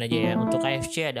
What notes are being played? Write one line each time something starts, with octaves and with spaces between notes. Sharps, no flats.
E3
F3
A3
E4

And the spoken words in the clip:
aja ya. Untuk AFC ada